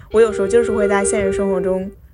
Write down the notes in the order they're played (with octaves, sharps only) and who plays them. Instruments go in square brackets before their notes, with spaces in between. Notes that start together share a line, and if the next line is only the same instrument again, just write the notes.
[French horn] G4 [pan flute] A#4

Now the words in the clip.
我有时候就是会在现实生活中